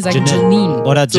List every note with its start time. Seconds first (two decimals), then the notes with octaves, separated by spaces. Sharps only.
0.02 A#2
0.08 C5
0.20 A#4
0.30 A#2
0.39 G#4
0.56 A#3 D#4